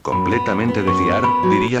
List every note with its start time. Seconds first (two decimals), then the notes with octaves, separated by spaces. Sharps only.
0.12 F#2 B5
0.32 B3
0.50 F#2
0.68 B3
0.87 F#2 C#6
1.06 B3
1.24 B3 B5
1.43 F#3